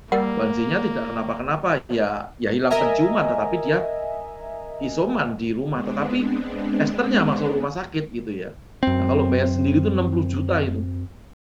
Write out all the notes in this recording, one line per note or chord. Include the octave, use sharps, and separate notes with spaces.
G3 A#3 A#4 F#5
A#4 D#5 E5 G#5 A#5
G#3 B3 C4 D4
F#2 C4